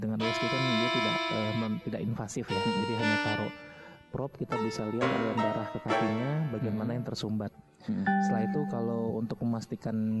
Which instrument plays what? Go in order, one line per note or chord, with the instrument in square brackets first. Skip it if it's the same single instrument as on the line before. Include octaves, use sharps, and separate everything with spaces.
[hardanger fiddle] E4 F4
A#4
D4
[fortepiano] A4 A#5
C#2 C3 A#4 C#5
D#4 E5 A#5
A3 A#3 E4 A4 C#5 G5
[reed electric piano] G3 G5 F#6 A6